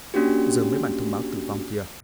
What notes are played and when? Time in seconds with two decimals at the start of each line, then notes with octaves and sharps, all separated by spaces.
0.14 A#3 C#4 D4 F#4 G4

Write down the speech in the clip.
Giờ mấy bản thông báo tử vong kia